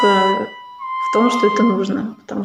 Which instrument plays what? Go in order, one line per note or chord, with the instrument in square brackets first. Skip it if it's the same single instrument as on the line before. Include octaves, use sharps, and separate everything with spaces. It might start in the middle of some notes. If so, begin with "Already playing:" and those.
Already playing: [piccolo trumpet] B5
C6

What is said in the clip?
э, в том, что это нужно, потому